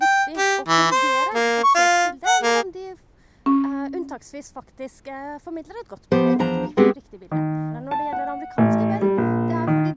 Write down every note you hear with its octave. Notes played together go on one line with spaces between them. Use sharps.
G5
G4
E3
C5
A#3
C#6
F4
F#5
A#3
C#4
F3 B3 G4 C5
E2 F3 D4 C5 A#5
G#3 B3 C4 D4 G4 G#4
D#3
A5
F#5
A1
G3
A#1
D#3